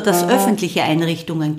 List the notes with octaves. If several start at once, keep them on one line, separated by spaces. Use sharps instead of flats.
F3
G3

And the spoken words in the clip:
dass öffentliche Einrichtungen